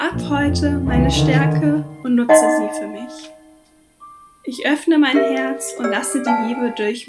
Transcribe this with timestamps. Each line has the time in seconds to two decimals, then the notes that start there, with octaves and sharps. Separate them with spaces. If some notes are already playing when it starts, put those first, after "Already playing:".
0.12 A#1
0.43 F2
0.83 C#2 E3
1.14 D3 D#3
2.29 D#4 D#5 F#5 C6
5.15 G4 A#4 E5
5.84 G4 D5 E6
6.26 B4 F5 G#5 A5